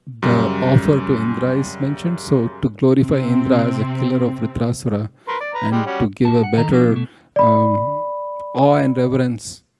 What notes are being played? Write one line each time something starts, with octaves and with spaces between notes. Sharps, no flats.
F#2 C#3 G3
C3 C4
A#4 B4 C6
D5
B4 A#5
G3 G#3 G4
G3 C#4 F#4
A#2 F#4 A5
F#5
D#3 A4 D#5 A#5
F3 B3 D4 F4
B2 A3
D5 B5